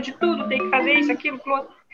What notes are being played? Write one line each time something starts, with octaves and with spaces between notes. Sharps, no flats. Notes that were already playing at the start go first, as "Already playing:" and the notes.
A3
G#3
F#4
E4
D4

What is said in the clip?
de tudo, tem que fazer isso, aquilo, aquilo.